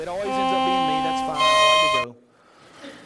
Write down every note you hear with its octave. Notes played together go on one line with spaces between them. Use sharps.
C4
D#5 C6